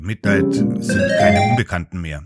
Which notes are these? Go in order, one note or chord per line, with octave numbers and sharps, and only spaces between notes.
C#3 F3 C4 G4
A#2
F3 C4 C5
C#5
D#5
G#2 F5
G5